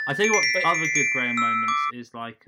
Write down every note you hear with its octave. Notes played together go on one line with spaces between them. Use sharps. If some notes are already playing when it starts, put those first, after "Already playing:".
Already playing: A6
D7
C7
B6
D7
C7
D7
E6
D6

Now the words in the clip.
I tell you what, But- other good Graham moments is like.